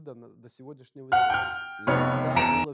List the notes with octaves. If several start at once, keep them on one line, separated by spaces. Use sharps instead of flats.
F#5 F6
G5 F6
F1 F2 B3 D#4 C#5 F6
E2 A#5 D7 E7